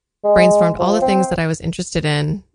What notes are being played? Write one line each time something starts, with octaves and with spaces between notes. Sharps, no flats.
G#3
F3
C4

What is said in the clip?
brainstormed all the things that I was interested in.